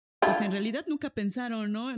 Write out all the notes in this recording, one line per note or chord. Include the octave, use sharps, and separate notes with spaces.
D4 E4 F4